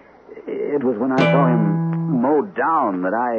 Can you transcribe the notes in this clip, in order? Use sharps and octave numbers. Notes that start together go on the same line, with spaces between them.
E3 D5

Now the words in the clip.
It was when I saw him mowed down that I.